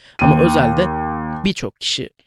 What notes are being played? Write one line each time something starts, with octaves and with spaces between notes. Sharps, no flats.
D#2 D#7